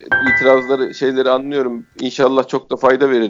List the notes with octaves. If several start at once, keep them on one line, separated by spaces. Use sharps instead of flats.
G6
B6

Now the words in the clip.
itirazları şeyleri anlıyorum. İnşallah çok da fayda verir.